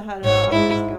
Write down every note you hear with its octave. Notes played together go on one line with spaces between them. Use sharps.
G#2 C#5
G#2 E4